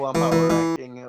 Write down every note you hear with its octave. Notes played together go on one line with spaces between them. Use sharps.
E3
E3
E3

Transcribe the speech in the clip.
vår power ranking